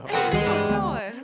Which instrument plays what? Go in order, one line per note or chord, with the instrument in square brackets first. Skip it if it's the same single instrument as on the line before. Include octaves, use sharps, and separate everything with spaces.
[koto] B3 C4 F#4 [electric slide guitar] A#4 F#5 G5
[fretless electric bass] C#2 D#3 G3 [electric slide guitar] G#4 D#5
[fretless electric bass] G2 [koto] E3 G3
[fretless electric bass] D2 G#3 B3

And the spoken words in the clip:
哎，很好笑哎。